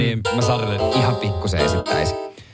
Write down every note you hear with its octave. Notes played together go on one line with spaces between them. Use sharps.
A#4 B4 F5 G5 A5
B2 D3 B3
A2 C3
F#3 G#3 C4 G4
B1 A3 G#4 B4 F5
D#4 E4 G4 A4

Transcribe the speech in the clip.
niin mä Sarille ihan pikkusen esittäisin.